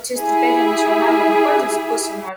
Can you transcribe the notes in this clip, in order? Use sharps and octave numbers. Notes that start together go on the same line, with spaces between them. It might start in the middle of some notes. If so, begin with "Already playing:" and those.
E4 G4 G#4 E5